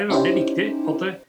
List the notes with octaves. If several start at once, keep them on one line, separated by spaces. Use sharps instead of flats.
C#4 D#4 E4 G4 C5